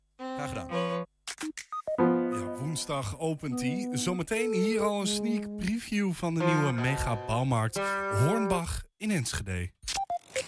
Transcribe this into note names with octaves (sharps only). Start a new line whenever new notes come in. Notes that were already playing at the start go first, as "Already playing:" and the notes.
C4
F3 B4 C#5
F3 B3
B3
A4
G#3
F3
B2
G3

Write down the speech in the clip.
Graag gedaan. Ja, woensdag opent hij. Zometeen hier al een sneak preview van de nieuwe mega bouwmarkt Hornbach in Enschede.